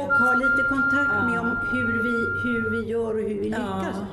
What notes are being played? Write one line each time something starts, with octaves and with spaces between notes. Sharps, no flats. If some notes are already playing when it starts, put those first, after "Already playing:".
F6
F6
F6
F6